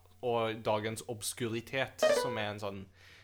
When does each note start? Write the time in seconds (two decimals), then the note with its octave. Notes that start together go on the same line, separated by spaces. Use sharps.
2.02 D#5
2.09 D5
2.16 B4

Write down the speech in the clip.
og dagens obskuritet, som er en sånn